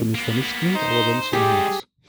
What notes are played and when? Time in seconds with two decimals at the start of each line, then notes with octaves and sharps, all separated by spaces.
0.15 A#3 B3
0.75 D#4 C5
1.33 G#2 G3 G4 G#4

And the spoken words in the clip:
ziemlich vernichtend, aber sonst eigentlich nix.